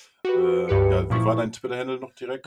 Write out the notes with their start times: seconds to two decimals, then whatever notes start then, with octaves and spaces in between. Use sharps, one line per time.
0.25 F#4 G4 B4
0.68 C#2 G2 G4 B4 C#7
1.10 A#2 F3 E4 C#6